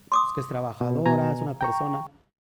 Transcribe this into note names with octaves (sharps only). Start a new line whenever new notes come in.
C6 D6 D#6
B2
B2 G#5 A#5
G5 A#5 C#6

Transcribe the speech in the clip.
pues, que es trabajadora, es una persona,